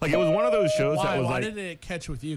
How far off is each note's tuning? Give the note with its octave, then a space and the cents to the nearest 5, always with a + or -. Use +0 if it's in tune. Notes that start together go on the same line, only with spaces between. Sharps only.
D#5 -5